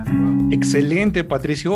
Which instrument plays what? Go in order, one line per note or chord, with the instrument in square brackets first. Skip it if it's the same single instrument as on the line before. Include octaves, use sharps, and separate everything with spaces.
[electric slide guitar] C3 G3 C#4